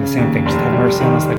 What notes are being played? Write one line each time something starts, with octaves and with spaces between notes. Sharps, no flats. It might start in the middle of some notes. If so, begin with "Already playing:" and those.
Already playing: C#3
D#2
F1
G3
D#3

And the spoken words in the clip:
the same thing. Just have mercy on us like